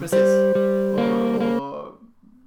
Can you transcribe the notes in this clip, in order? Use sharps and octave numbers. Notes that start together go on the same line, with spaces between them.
G3 C5
G3
A#3
A#3